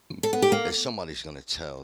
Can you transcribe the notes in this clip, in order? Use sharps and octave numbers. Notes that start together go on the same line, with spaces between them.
A4
B3
G4
A#3